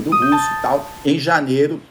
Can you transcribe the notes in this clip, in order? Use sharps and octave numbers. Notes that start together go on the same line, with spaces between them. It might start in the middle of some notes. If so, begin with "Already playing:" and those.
D#6
G6
A5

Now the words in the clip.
do russo e tal, em janeiro.